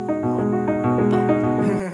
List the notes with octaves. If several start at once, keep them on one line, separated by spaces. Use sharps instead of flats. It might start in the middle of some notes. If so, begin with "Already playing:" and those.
Already playing: B2 G#3 F#4
D#4
B2
G#3
F#4
D#4
B2
G#3
F#4
D#4
B2
G#3